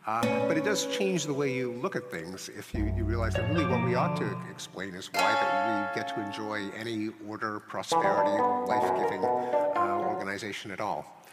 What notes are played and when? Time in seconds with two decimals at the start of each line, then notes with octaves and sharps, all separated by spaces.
0.23 C#4 B4
2.74 A#1 F#2
3.35 A2 F3 C#5
3.56 G2 C5 D6
3.71 B2 A#3
3.87 D3
5.14 C#4 A4 F5
7.92 E3
8.04 G3
8.18 D4
8.39 B3
8.71 B2
8.82 F#2
9.04 A#4
9.23 B2
9.53 D4
9.76 F4
10.02 F#3